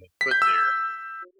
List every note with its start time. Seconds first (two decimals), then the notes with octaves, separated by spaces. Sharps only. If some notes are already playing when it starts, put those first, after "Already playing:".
0.21 B6
0.31 G6
0.42 E6